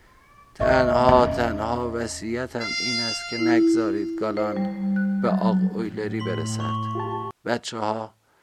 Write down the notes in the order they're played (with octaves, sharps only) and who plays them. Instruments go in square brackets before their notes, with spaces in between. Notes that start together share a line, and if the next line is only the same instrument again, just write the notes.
[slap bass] G#1 D2 [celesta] D#5 E5 C#6
[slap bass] D1 A#3
E2 C#4
[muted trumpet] F5
[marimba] E4
C5
G3
F#6
F#3
[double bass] A2
[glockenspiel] C6 B6 F#7
C#6 F7
[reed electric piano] F4 G4 A5